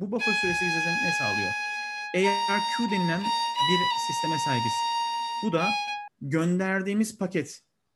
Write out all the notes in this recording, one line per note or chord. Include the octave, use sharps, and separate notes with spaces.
G#5
A#5
A#5
A#5
B5
A#5
G#5